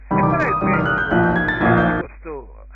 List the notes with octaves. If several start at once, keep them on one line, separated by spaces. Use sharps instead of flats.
E2 C3 D#3 G3 B5
D6
D#6
E2 C3 D#3 G3 D#6
F6
F#6
G6
B1 A#2 F3 F#6
G6
G#6
A6
B1 A#2 F3 G#6
G6